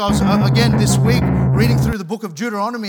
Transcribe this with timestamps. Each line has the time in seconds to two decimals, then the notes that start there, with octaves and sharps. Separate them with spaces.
0.09 D2 G#3
0.21 D2 G3
0.33 G#3
0.40 C3
0.57 D2 G#3
0.73 C3 A3
0.89 C3 G3
1.05 D2 F#3
1.13 F3
1.21 C3 F#3
1.37 C3
1.53 D2
1.69 C3